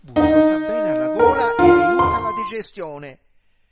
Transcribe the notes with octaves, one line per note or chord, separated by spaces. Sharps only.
D#4
A#4
F4
C6